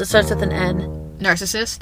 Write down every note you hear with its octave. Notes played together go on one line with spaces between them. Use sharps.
D#2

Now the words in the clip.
It starts with an N. narcissist.